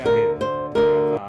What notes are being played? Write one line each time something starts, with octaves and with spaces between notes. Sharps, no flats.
D2 D3 A#4
C5
D2 D3 A#4